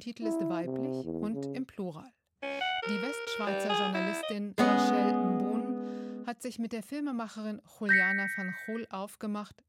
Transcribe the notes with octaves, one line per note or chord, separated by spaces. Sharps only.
E4
C3
E2
C#3
C#4
F#5
A#4
A#4
G3
G#4
E4
D#5
G#3 B3 C#4
G6 A#6 B6 C#7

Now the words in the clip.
Titel ist weiblich und im Plural. Die Westschweizer Journalistin Rachel Mbun hat sich mit der Filmemacherin Juliana van Chol aufgemacht,